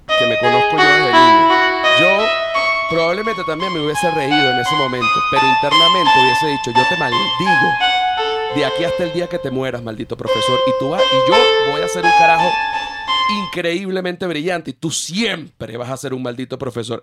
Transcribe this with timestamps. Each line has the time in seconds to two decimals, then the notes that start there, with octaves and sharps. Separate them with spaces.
0.09 D#5
0.43 G#4
0.78 F#4
1.13 E4
1.50 F#4
1.84 D#5
2.19 E5
2.55 C#6
2.89 C#6
3.25 C#6
3.60 C6
3.95 G#5
4.31 F#5
4.66 C6
5.01 D#6
5.36 A5
5.71 C6
6.06 A5
6.76 A5
7.12 C6
7.46 G#5
7.81 F#5
8.17 A4
8.52 C5
10.28 C5
10.98 C5
11.32 A4
12.03 G#5
12.39 A5
12.73 A5
13.08 C6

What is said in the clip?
que me conozco yo desde niño. Yo probablemente también me hubiese reído en ese momento, pero internamente hubiese dicho, yo te maldigo de aquí hasta el día que te mueras, maldito profesor, y tú vas, y yo voy a ser un carajo increíblemente brillante y tú siempre vas a ser un maldito profesor.